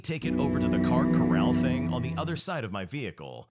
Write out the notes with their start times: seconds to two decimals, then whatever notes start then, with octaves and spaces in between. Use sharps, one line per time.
0.23 B1 F#2 E3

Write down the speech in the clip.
take it over to the cart corral thing on the other side of my vehicle.